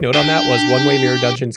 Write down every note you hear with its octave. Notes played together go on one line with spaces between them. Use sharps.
D4 G4